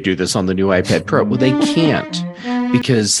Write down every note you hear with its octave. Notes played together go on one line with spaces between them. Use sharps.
G2
G#2
D4
D#4
F3
B3